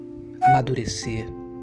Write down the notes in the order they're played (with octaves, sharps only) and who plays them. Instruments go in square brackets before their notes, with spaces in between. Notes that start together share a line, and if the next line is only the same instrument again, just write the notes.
[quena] F#5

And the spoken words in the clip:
amadurecer,